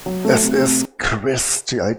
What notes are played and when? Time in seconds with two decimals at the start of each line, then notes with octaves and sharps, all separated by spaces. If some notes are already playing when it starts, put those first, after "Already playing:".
0.06 F#3
0.25 A3
0.42 C3
0.60 C3